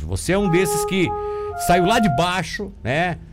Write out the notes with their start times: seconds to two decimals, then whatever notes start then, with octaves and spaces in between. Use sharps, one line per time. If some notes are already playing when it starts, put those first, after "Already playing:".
0.40 G#4
1.05 G#4
1.52 F5